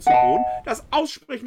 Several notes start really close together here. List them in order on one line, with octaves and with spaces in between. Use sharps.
F#5 D#5 A5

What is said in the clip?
zu Boden. Das Aussprechen